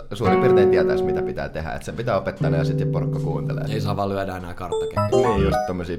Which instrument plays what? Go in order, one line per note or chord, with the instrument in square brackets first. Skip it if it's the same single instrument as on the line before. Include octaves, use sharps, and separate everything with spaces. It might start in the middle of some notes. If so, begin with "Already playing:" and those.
[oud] F#3 A#3 F#4
[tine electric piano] D3 E3 C4 G4 B4
[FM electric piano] A4
G#2 D#5 B5 E6
F4 G4 C5 D#5
F#5 A5 B5 C#6
C#2 D3 F3
D#5 F#5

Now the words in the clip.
suurin piirtein tietäisi, mitä pitää tehdä. Että sen pitää opettaa ne asiat ja porukka kuuntelee. Ei saa vaan lyödä enää karttakepillä. Niin, just tommosia